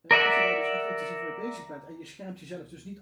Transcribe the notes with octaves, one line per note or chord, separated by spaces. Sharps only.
A#4 D5 E5 F#5